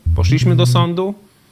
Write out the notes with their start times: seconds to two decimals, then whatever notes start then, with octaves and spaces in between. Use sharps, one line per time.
0.06 E2
0.18 F2
0.29 C3
0.41 B2